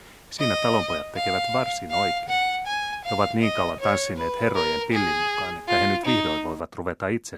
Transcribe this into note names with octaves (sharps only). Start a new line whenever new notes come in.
D#5
F5
F5
F#5
G#5
F5
D#5
C#5
B4
A#4
G#4
F4
D#4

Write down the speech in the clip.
Siinä talonpojat tekevät varsin oikein. He ovat niin kauan tanssineet herrojen pillin mukaan, että he nyt vihdoin voivat ruveta itse